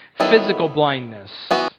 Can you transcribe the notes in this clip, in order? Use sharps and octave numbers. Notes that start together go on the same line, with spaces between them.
D#3 F#3 B3 E4 A4
E3 B3 F#4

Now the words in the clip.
physical blindness.